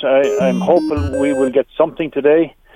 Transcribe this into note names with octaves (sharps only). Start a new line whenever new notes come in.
G#4
F#3
D#4
F2
C5